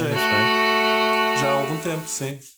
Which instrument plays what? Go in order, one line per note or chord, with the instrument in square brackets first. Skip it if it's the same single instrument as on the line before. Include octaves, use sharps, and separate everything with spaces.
[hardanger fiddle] A3 F#4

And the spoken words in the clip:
anos, não é? Já há algum tempo, sim.